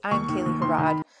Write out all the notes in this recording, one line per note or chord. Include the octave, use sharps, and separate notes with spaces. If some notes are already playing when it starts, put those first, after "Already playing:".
D#2 C#6
D#3
D#2
D#3 C6
D#3
B5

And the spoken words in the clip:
I'm Kaely Harrod,